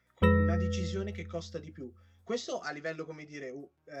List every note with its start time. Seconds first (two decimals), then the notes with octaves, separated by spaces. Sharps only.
0.22 F2 G#3 B4 E6 A#6